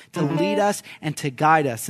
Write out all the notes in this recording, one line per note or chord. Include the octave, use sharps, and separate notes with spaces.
F3
C#3
E3
D4